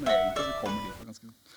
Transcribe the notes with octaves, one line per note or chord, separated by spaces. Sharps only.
E5 F#5
D5 E5
B4